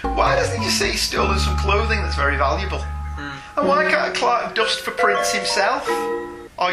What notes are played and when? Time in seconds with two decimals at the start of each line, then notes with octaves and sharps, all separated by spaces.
0.04 A1 C#4 F#4 A#4 G5 C6
0.26 C3 C#5 E5 F5 C#6 D#7
0.43 G2
0.58 A3 B5 E6 D7
0.84 A1
1.17 D2 G#5 D#6 E6
3.62 F#3
4.61 C5
4.99 B4 F5
5.15 D5 D#5 C#6
5.50 A#5
5.86 D4 F4 A#4 E6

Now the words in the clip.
Why doesn't he just say he's stolen some clothing that's very valuable? Hmm. And why can't Clark dust for prints himself? Or